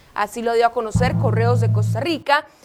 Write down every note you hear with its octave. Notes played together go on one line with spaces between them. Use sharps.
A2 E3 F3 G#3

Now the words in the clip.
Así lo dio a conocer Correos de Costa Rica,